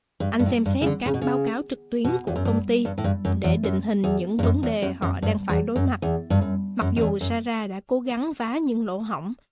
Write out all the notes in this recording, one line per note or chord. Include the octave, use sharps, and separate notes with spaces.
G2
G2
A2
G2
C#3
D3
C#3
B2
C#3
B2
E2
F#2
G2
G2
A2
G2
F#2
E2
F#2
E2
G2
F#2
E2
F#2
F#2
G2
E2
F#2
E2
G2
F#2
F#2
F#2
E2
F#2